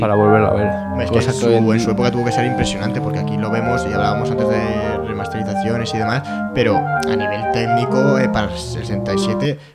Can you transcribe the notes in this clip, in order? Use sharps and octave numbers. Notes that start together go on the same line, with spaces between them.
D#3 G#5
G5
F5
F2 G5
G3 G#5
F2
C3
G#3
F3 G5
C2 F5
D#3 G5
G#5
G#2
G5
G3
G#2
D3
G#3
F3 F5
G5
D#2 F5
D3 F5
F5
D#2 D#5
G#3 C5
F4
D#2 G4
G#4
D#3 A#4
G4
F2 G4
F5
G3 G5
F2 G5
D#3 D#5
G5
G2 F5
G#3 F5
G2
D3 G5
F5
D#2 G5
G#3 G#5
D#2 G5
C3 F5
G#4
G#3 A#4
F3
D2
A#2
C2
G3 G4
F4